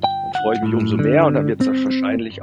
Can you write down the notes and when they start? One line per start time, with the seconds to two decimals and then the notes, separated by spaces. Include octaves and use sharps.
0.04 G5
0.35 F#5
0.63 A2
0.99 D3
1.61 C4